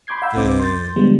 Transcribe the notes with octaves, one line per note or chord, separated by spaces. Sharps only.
B5 C6 D6 G6 G#6 C7
F5 F#5 A#5 B5 E6 G6
C2 C4 D#5 D6
C6 G6 A6
D3 F3 G3 G#3 B3